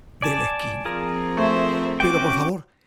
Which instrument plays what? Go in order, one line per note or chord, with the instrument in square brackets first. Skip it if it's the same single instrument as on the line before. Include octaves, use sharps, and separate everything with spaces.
[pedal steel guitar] D5 G#5 A5
[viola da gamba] F3 C4 [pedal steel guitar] F4 G#4 A#4
[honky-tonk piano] A3 [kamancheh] C5 E5
[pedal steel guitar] C#4 F#4 G5 [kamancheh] D6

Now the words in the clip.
de la esquina. Pero por favor,